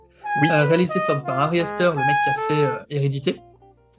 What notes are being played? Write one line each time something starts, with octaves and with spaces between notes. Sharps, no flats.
G#5
B4
D#5
F4
G#3
G#5
A4